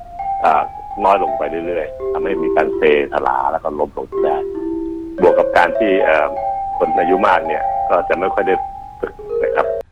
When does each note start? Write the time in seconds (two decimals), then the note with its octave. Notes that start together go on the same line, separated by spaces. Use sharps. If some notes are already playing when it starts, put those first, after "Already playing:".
Already playing: F5
0.19 G5
0.55 G#5
0.91 G5
1.02 G#5
1.12 G5
1.28 E5
1.64 C5
2.00 G4
2.22 E4
2.30 F4
2.37 G4
2.73 F4
4.12 G4
4.18 F4
4.55 E4
5.18 C#5
5.27 C5
5.63 C#5
5.75 E5
5.86 C#5
6.00 G#5
6.37 G5
6.73 G#5
6.85 G5
6.97 F5
7.09 C#5
7.27 E5
7.45 G#5
7.54 G5
7.63 F5
7.72 G5
8.18 G5
8.42 G5
8.55 G#5
9.19 G#4
9.30 A#4
9.41 C5
9.53 C#5
9.64 E5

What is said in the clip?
อ่าน้อยลงไปเรื่อยๆทำให้มีการเซถลาแล้วก็ล้มลงได้บวกกับการที่เอ่อคนอายุมากเนี่ย ก็จะไม่ค่อยได้ฝึกนะครับ